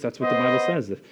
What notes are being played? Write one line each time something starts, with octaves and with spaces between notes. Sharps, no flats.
B3 C5 D#5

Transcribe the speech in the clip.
That's what the Bible says.